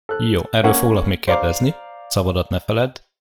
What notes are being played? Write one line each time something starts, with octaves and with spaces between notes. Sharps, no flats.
A4 F#6
A#3 C#4 F#5
C5 D5 F5 A#5 D6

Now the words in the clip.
Jó, erről foglak még kérdezni, szabadat ne feled,